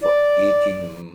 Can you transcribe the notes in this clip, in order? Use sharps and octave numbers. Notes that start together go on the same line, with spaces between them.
D5